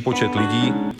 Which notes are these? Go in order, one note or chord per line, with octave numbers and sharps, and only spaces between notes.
B3 D4
D4 F#4
G#2 C#4